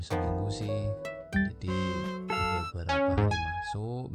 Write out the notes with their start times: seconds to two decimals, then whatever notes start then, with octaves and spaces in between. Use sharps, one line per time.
0.10 D#3 F3 B3
0.69 C#5
1.05 E5
1.33 E2 G3 G5 A6
1.68 F#3 C5
2.30 A4 F5 E6
2.89 C#4
3.17 G#2
3.31 G#5